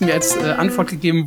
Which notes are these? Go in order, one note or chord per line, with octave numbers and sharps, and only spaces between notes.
F4
C5
E4
F4
B3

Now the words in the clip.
mir als äh, Antwort gegeben